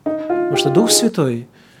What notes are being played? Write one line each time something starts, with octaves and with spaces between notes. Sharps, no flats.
D#4
F4
G4
F4
D#4
G#4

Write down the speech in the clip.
Потому что Дух Святой,